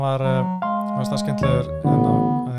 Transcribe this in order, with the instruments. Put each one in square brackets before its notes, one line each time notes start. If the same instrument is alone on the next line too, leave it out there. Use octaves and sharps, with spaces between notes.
[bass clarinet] F#3
[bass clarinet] G#3 [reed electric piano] F5 C6
[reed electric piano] D#2 C#5
[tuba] A1 [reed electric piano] D3 [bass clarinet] B3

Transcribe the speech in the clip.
var, var það skemmtilegur en að að